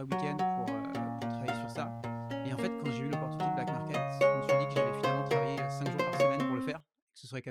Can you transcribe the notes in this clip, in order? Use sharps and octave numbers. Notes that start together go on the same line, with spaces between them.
F#3
F#3
C#4
A#2
A#2
A#2 F5
A#2
A#2
C#4
A#3
A#3
D#3
F#3
D#3
C#3 D#5
G#3 C#5
C#3 C#5
G#3 C#5
C#3 C5
C#3 A#4
C#3
F3
C5
C#3
C#5
C4